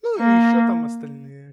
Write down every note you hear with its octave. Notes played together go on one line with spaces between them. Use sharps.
A#3